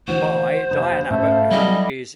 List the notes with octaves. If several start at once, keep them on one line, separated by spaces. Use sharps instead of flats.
D2 E3 F#4 C5
F1 D#2 D#4 B4
G#2 A3 C#4 A4
F5
E3 F#3 G3 B3 D#5 G#5